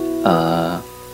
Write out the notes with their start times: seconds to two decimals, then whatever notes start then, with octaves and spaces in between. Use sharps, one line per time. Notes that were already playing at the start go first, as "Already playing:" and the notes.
Already playing: E4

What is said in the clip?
呃